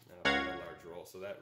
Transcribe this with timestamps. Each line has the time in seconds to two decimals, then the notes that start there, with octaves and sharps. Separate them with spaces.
0.25 C#2 C#5 F5 F#5 G#6 A#6